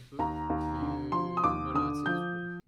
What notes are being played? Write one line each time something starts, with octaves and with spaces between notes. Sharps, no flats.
D#2 A#5
D#2
D3
F3 C6
D#6
D#2 D6
D3 D#6
F3 G6